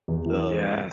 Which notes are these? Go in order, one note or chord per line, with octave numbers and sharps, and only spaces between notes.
E2
E3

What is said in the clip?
the, yes.